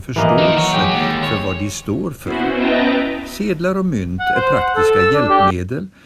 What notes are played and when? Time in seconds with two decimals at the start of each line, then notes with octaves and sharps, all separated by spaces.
0.16 E3 A#3 D#5
0.38 D#4 A#4
0.57 F#4 C#5
0.72 G#3 G4 G5
0.95 D#2
1.23 C#5
2.24 B3 C#4 E4 F#4 C5
2.54 B4 D#5 E5 G5 A5 A#5
4.19 F#5
4.35 C5
4.55 F#5
4.76 A4
4.98 E6
5.14 D4
5.30 G4